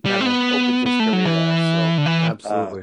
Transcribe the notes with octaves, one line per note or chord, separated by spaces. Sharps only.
G3
C4
B3
B3
A3
F#3
E3
D3
E3